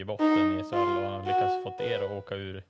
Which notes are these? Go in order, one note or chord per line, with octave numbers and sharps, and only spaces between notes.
D#4
F4
F#4
B4